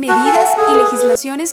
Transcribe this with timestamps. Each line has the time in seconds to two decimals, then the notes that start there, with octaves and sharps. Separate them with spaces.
0.09 F#4 A5
0.25 A4 G#5
0.35 E5
0.41 F#5
0.57 G#4 A4
0.74 B4